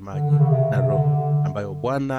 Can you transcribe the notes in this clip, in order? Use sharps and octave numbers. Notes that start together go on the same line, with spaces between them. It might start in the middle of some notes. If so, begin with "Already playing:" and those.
D3
D3
C#3
C3
C3
D3
D3